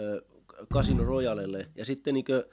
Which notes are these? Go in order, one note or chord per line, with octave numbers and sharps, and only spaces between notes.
B2
G#3
F3
F#2
D#3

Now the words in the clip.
Casino Royalelle. Ja sitten niin